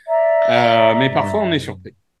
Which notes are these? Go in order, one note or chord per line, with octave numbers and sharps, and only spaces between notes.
D5 E5 A#5